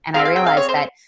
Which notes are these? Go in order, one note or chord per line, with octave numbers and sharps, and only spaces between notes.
C4 F4 G#4 F5
F5
G5
F5
C#5
C5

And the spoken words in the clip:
And I realized that